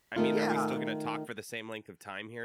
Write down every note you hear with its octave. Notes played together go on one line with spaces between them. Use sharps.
D#3 A3 F4